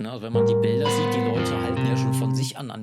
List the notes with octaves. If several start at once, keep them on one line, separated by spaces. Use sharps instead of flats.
A2 G3 A#4
B3 C5 B5
F2 E3 F3
C3